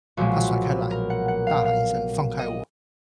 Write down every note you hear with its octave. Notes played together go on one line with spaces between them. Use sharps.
B1 A#2 F3 G#3 F#4
A#4
F#5
F#5
F5
F5
D#5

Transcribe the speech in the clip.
他甩开来，大喊一声：“放开我！”